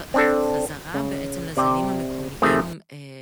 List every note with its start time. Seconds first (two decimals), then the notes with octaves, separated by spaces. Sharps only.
0.14 C4 D4 A4
0.94 C#3
1.57 C3 D5 G5
2.42 C3 D#3 A3 G#4